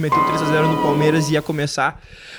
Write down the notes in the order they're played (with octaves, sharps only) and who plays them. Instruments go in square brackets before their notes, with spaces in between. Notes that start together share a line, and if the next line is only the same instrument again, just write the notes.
[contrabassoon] D#1 [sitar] E2 B2 [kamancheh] D#5 B5 [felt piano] C6